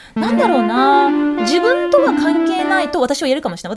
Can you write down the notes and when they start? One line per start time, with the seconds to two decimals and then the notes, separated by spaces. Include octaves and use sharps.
0.16 A3
0.27 A#3
0.37 F4
0.76 G4
0.92 F4
1.07 D4
1.37 F4
1.53 F4
1.98 E4
2.07 C4
2.12 D4
2.28 E4
2.59 D4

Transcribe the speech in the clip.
なんだろうな自分とは関係ないと私は言えるかもしれない。